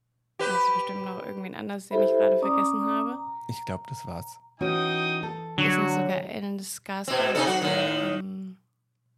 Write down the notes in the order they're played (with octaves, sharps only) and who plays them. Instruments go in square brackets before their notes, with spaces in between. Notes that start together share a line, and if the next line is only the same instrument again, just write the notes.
[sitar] G4 B4
[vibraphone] E4 G4 A4 C5 E5 B5
C#4 D5 A#5 D6 D#6
A#5
[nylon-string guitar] E3 C#4 F#4 [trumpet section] D#4 G5 D#6
[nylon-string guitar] A4
[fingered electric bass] D3 [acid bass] F#3 [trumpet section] F#4
[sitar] B2 C4
C3 D#4 A4
F#4
A2 D#3